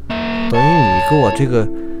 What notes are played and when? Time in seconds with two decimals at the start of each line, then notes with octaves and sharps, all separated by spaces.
0.10 A#3 E5
0.55 C#5 A5